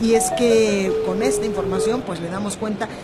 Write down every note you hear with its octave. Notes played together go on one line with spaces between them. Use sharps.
F#5
E5
C#5
C#5
A4
G#4
G4
A4